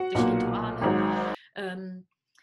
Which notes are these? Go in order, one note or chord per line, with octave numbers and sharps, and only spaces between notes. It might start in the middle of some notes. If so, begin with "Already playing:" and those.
Already playing: F#4 F#5
B1 A#2 F#3 A#3
G#1 G#2 F#3